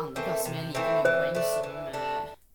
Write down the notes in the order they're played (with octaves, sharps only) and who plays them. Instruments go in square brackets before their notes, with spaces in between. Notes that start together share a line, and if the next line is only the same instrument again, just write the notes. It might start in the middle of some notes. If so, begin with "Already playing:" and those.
Already playing: [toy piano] A#4
[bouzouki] E3 A3 C4
C3
E3 A3 C4
[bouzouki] E3 [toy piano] C5
[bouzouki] A3 D4
E3
A3 D4